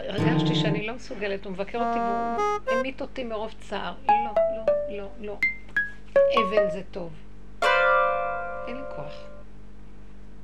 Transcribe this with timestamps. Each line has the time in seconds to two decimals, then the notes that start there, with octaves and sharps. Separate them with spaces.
0.18 D3 D#3 F3
1.78 A#3
2.37 G#4
2.68 C5
4.09 G#5
4.36 E5
4.68 D5
5.43 C7
5.77 G#6
6.16 C#5
6.37 C#6
6.57 D#5
7.62 B4 C5 D5 F5